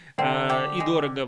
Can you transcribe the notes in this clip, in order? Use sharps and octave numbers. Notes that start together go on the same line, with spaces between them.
D3 C4
G4
G#3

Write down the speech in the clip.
э, и дорого.